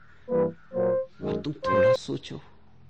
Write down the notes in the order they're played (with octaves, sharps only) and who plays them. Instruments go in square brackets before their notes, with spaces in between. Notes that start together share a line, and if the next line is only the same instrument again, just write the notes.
[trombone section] G2 E3 G3 A#3 B4
A#2 F#3 A#3 C5
F#2 D#3 G#3
F#2 C5